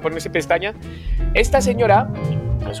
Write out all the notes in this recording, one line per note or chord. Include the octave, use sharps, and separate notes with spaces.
F1
D#1
D#2
G3
A#2
G#3
C#3
D#3
A#2
C#2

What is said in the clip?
ponerse pestañas. Esta señora, es